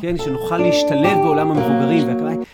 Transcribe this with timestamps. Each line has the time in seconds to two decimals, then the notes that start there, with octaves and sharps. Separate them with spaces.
0.19 A4
0.59 D4
1.04 G4
1.55 F#3 A#3